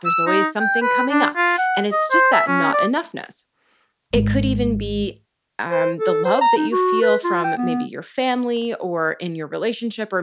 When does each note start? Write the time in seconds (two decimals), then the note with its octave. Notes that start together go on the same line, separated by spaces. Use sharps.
0.06 E6
0.27 D#4
0.60 G5
0.82 B4
1.10 D4
1.36 F4
1.58 F#5
1.92 D#5
2.11 C5
2.33 E5
2.48 C#4
2.73 D5
4.13 G#1 G#3
5.71 C5
6.00 A4
6.25 C5
6.41 A#5
6.57 D#4
6.72 F#4
7.02 B4
7.24 F4
7.44 G5
7.57 B3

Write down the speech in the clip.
There's always something coming up. And it's just that not enoughness. It could even be um, the love that you feel from maybe your family or in your relationship, or